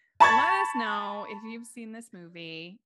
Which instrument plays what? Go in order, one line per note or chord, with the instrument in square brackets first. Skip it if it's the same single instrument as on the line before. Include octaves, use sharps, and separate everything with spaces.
[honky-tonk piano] A5 B5 C#6 G#6 A6